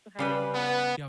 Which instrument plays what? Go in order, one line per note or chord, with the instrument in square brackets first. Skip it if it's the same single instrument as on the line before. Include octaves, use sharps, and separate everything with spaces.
[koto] C#3 G3 B4
[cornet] B3